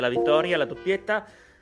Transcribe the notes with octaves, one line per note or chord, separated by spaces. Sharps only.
F4 A#4 F5